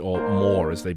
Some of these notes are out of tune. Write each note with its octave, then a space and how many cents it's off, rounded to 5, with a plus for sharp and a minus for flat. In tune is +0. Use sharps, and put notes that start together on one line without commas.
A#3 +0 D#4 -40 C5 +0